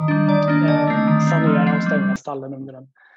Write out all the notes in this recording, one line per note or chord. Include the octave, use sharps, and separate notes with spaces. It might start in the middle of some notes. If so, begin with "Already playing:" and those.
Already playing: D#3 D#5
G3 D4
D#3 D5
A#3 D4
D3 D#5
A3 C4
D#3
A3 C4
F3
C4
G3